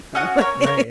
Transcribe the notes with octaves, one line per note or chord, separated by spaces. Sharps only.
C#4 F#4 D#5 F#5
A#4 C#5
A#4 C#5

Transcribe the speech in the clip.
kind of way. Right,